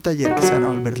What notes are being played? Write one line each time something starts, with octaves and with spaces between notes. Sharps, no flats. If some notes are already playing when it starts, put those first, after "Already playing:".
D#4
F#4
D3
F#3